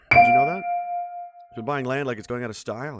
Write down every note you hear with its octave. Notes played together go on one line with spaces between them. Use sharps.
F5 D7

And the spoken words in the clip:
Did you know that? He's been buying land like it's going out of style.